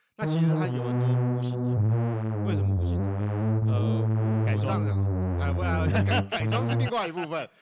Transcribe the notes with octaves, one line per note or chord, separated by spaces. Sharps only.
D#3
E3
D#3
B2
G#2
A2
A#2
A2
G#2
G2
F2
G2
G#2
A2
A2
G#2
A2
G#2
G#2
G2
F#2
F2
F2
G2
A2
A#2